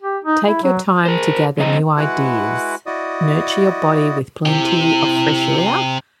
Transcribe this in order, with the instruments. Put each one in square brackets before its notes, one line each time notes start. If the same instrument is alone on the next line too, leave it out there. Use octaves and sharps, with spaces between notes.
[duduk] G4
D#4
E4
F#3
[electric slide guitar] A#4 C5
F2 C4 D#5 A#5
[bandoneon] G#3 E4 F#4 B4 F#5
E4 F#4 D5 D#5 D#6
[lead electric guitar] C3 G4 [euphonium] E4